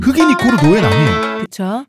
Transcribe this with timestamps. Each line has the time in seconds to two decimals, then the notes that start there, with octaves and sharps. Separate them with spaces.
0.20 F4
0.39 F#4
0.48 F4
0.58 D4
0.64 D#4
0.77 A3
0.91 D#4
1.07 E4
1.23 C#4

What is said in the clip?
흑인 equal 노예는 아니에요. 그쵸.